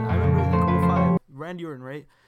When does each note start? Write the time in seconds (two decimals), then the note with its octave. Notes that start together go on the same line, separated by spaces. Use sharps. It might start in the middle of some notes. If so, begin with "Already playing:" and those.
Already playing: A#2 A3
0.09 F2
0.23 C#3
0.38 F3 A#4
0.53 A3 C5
0.67 F2 B4
0.82 F3 C5
0.96 G3 C#5